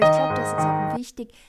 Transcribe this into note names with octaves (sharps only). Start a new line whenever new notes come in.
D#3 D#5
G#2
D#3